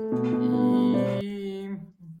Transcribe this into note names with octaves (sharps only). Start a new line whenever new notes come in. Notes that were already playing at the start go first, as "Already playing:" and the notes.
Already playing: A3
B2
B2
B3
B2
B2 C5 D5